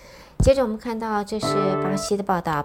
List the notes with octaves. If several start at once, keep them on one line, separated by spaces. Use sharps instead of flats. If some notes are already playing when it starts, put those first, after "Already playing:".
D3 G4 A4 E5 F#5 C#6